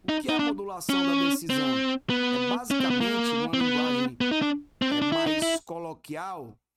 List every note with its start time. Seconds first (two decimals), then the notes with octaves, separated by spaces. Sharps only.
0.09 D#4
0.29 D#4
0.39 D4
0.89 C#4
1.50 C4
2.10 B3
2.71 C#4
2.80 C4
2.90 B3
3.01 A#3
3.54 C4
3.61 B3
4.21 B3
4.31 D#4
4.42 D4
4.82 C4
4.92 D4
5.02 D4
5.12 E4
5.27 D#4
5.42 E4